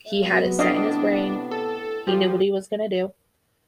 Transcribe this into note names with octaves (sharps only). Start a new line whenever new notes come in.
C3 F#3 G#3 B3
A2 D4 D5 D#5 F5
A4
F3 G3 G4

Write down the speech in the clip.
He had it set in his brain. He knew what he was going to do.